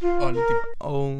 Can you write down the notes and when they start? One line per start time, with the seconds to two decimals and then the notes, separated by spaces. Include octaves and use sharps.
0.02 F4
0.35 A#4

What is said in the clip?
Olha, tipo, Ou...